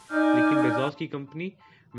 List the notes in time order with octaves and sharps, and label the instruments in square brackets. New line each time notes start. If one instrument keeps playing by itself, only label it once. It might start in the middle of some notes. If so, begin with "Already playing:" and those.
[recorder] D#4 [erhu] D5 [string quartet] G#5 [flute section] F6 G6